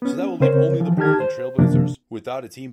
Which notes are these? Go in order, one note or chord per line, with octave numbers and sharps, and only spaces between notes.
B3 C#4
C#3 C4 A#4 C5 C#5
E3 F3
D#3 D#4 G4 A5 F6 G#6
C5
F#2 C3 D#3 F3 A#3 D4